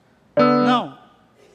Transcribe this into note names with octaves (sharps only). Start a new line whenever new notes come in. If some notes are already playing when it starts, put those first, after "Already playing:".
D3 B3 D5 E6